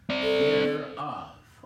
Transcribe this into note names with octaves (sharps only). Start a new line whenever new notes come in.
C4 D5
A4